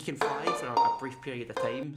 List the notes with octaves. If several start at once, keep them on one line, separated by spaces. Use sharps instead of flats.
A3
D5
A#5
C5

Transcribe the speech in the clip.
can fly for a, a brief period of time.